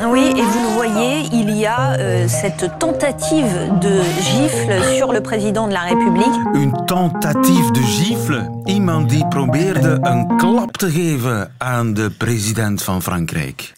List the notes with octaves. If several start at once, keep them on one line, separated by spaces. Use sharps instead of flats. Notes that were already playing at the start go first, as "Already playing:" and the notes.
C4
A#3
F3
D#3
C3
A#2
D#3
D#3
C3
D#3
D#3
D#3
F3
D#3
C3
A#2
C3
A#3
A#3
G#3
F3
F3
G#3
C4
A#3
G#3
A#2
A#2
A#2
A#2
F3
D#3
C3
F3
A#3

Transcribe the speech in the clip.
Oui, et vous le voyez, il y a euh, cette tentative de gifle sur le président de la République. Une tentative de gifle? Iemand die probeerde een klap te geven aan de president van Frankrijk.